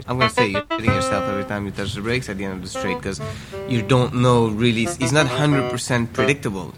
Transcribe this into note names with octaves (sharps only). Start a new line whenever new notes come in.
A3
B3
D4
E4
C4
C4
B3
A3
G3
F3
E3
E3
B2
C3
B2
C3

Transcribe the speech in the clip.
I'm going to say you're shitting yourself every time you touch the brakes at the end of the straight because you don't know really. It's not 100% predictable.